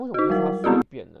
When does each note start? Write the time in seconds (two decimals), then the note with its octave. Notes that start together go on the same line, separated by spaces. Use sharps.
0.14 D#4 F#4
0.30 F#3 G3 A#4
0.64 G3 B3 C4 F4 F#4